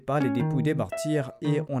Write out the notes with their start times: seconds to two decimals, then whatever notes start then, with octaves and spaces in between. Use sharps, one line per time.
0.20 C#4
0.40 D#3
0.92 E5
1.45 D#3